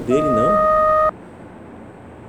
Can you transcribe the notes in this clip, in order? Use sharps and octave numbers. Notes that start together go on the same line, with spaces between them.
D#5